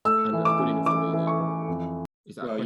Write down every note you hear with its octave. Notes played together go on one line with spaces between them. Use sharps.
A3 E6
E3
D6
C#4
E3 D6
E3
C#6
E3
F2